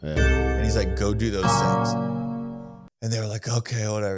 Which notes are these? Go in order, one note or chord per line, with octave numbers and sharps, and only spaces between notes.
C2 G#2 A4 D6 G6 A6
A#2 C#3 F#3 A#3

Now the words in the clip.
Yeah. And he's like, go do those things. And they were like, okay, whatever.